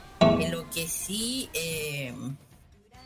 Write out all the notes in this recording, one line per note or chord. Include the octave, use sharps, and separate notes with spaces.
E2 A3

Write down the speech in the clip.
Eh, lo que sí, eh,